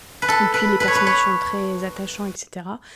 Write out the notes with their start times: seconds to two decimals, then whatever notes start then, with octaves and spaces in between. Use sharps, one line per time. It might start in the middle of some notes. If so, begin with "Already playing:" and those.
0.22 B4
0.28 A4
0.54 B4
0.80 B4
0.88 C#5
0.95 B4
1.07 C#5